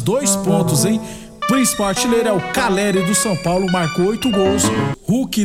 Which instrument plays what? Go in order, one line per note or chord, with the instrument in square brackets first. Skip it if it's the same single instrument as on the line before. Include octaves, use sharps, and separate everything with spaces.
[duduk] G3
E3
B2
A3
[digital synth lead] D5
A#6
B3
B3
F#4
G3
B6
C#5
D7
D7
F#5
D6
[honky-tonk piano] F7
D5
F2
A2
C#3